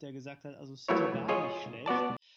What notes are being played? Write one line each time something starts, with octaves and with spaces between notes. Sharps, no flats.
E3 F#3 A3 A#3 E4 C#5
F4 G#4 C#5 D#5
B3 F#4 D5 A5